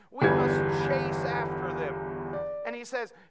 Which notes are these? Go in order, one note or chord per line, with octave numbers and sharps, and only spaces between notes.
G1 E2 E3 G3 G#6
D5